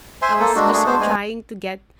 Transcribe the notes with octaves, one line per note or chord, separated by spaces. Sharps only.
C5 E5 G#5 C6
A#3 A4
G#3 D4 F#4
A3 D4 G#4
B3 C5
G#3 G#5